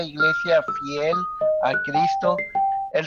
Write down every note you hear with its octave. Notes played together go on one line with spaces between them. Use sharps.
F6
E6
D#6
D#5
F#6
G5
D5
C7
G5